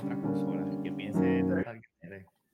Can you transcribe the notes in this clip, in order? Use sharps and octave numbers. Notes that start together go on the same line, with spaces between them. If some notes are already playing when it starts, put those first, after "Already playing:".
Already playing: D3 G3 C#4
D3 G3 A#3 C#4
F#2 D#3 F#3 A#3 C#4